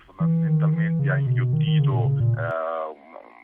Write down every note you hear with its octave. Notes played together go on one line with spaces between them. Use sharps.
E3
D#3
E3
C#3
B2
D#3
D#3
C#3
A#2
C#3
A#2